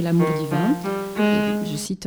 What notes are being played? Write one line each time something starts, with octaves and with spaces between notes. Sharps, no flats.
D#3
F3
G3
G#3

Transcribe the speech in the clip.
l'amour divin. Et je cite